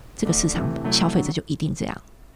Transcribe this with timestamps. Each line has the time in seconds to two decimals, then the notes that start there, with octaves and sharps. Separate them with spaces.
0.25 D2 D3 A3 D4
0.54 C3 E3 A3
0.84 C3 F#3 A3 E4
1.15 D3 F#3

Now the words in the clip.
这个市场消费者就一定这样，